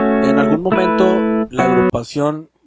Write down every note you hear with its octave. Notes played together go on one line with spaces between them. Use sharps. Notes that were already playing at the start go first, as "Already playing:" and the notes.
Already playing: A3 C#4 F#4 C#5
A3 E4 B4
F#3 B3 F#4 C#5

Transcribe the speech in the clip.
en algún momento la agrupación